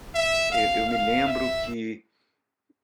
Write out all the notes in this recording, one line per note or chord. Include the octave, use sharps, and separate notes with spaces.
E5
F5
F5
E5